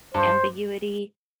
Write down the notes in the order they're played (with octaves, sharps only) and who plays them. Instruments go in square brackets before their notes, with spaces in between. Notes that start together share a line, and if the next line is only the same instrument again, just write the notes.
[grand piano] G2 [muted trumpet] C5